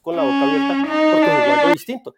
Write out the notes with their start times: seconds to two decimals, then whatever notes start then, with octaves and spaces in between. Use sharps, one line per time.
0.16 C#4
0.88 D#4
1.22 D4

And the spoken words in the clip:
con la boca abierta porque jugó algo distinto.